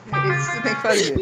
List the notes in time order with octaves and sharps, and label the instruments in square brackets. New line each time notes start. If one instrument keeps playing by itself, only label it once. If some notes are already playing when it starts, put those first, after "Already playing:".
[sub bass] C#3 [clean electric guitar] G4
[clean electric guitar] F4
F4
C#4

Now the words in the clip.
É isso que você tem que fazer.